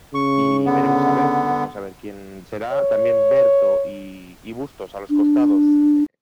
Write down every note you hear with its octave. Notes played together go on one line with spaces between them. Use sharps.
C#3 C#6
D3 B3
C#5
D4